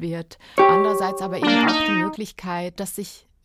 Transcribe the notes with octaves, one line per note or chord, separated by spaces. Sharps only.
G4 C#5
A#3 D4
D#4